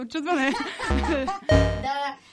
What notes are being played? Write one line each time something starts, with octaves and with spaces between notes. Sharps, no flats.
C#2
A1 F#2 D#5